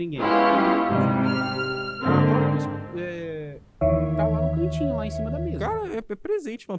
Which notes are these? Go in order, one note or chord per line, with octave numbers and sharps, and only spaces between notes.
G#3 B3 C#4 E4 F4 G4
G#2 C3 G3
F6
G#2 D3 A#3 C4
D#2 D#3 E3 C#5 E5